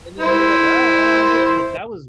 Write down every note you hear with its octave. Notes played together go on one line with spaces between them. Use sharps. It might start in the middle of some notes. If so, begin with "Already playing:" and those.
E4 C5